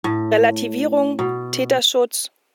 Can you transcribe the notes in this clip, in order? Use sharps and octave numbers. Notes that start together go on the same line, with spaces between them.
A2
B2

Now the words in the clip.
Relativierung, Täterschutz